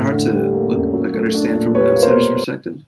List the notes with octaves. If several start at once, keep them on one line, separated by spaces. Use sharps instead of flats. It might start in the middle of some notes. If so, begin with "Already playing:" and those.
Already playing: A2
D3
G3
A#3
F#2
F#3
A3
D4
A#2
G3 B4 C#5
A#3
A#4 C5
B2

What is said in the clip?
of hard to look like understand from an outsider's perspective